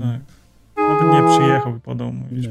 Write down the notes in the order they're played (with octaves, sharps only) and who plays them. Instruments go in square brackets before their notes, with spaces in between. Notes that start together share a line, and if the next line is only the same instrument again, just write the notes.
[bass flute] D#4 [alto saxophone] G#4
[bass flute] E3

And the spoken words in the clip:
tak. Nawet nie przyjechał i podał, Dobra.